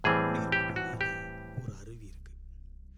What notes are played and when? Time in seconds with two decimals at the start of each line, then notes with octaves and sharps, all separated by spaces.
0.04 A2 E3 G3 C4 G#4
0.52 G4
0.76 F#4
1.01 G4